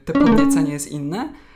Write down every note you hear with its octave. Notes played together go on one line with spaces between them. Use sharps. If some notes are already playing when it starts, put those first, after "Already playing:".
C#4
D4
A#3
A3
C#4